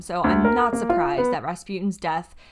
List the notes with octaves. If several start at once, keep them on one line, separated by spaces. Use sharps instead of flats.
D2
A#4
A#3
F4
B3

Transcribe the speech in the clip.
So I'm not surprised that Rasputin's death